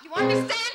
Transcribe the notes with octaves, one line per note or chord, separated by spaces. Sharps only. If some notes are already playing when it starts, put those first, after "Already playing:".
B2 G#3 C4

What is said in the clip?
You understand?